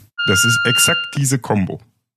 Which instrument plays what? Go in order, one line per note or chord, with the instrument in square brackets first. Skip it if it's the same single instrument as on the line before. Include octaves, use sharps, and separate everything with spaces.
[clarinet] F6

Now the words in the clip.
Das ist exakt diese Combo.